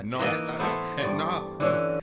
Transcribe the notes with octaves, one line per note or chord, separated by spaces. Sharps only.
E3 A#3 D#4 D#5
A3 B3 E4 C5
G2 D5
D3 E3 C#4